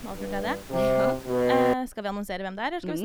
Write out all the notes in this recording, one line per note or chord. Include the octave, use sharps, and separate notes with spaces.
G2
C3
B2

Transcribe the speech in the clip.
Nå avslørte jeg det. ja. Eh, skal vi annonsere hvem det er, eller skal vi Mhm.